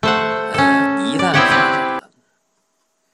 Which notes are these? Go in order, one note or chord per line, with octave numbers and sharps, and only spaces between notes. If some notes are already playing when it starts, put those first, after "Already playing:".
A3 C5 F#5
C#4 A4
D5
B3 C4 E4 G4 C#5 F#5
C4 B4 D5